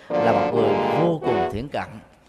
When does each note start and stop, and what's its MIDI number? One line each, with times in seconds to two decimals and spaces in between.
0.10 0.46 42
0.10 0.46 50
0.10 0.46 53
0.10 0.46 58
0.10 0.46 74
0.52 1.11 43
0.52 1.11 46
0.52 1.11 50
0.52 1.11 56
0.52 1.11 58
0.52 1.11 67
1.22 1.46 40
1.22 1.46 66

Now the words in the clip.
là một người vô cùng thiển cận.